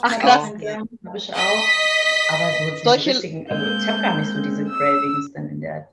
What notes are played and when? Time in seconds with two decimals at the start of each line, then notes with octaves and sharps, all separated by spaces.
1.34 D#5 B6
3.51 G#3 A#3 C4 G6
4.68 E6